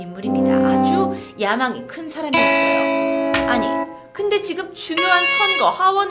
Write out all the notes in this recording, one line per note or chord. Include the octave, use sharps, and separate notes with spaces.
G2 C4
C#4 E4
C#5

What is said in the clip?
인물입니다. 아주 야망이 큰 사람이었어요. 아니, 근데 지금 중요한 선거, 하원